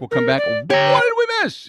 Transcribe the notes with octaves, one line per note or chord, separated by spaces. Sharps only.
A#4
D5
G4 C#5 G5 A#5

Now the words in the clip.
We'll come back. What did we miss?